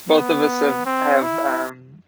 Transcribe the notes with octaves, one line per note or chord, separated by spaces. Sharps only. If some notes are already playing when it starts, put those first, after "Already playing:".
B3
C4
E4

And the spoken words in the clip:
Both of us have have um,